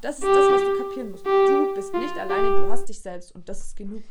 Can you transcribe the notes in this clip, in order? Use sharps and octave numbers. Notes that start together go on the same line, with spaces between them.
G4
G4
F4
G4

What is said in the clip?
Das ist das, was du kapieren musst. Du bist nicht alleine, du hast dich selbst und das ist genug.